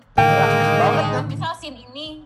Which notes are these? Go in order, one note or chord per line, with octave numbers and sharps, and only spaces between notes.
A2 D3 D#3 G#3 A#3 D#4 G5